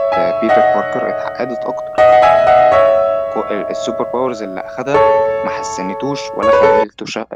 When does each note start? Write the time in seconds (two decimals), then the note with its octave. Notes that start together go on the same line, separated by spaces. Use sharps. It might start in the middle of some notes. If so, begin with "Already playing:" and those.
Already playing: C#5 E5
0.12 E5 G#5
0.49 D#5 F#5
1.98 D#5 F#5
2.12 F#5
2.22 E5 G#5
2.47 D#5 F#5
2.72 C#5 E5
4.94 A4 C#5
6.43 C#5
6.53 B4
6.63 A4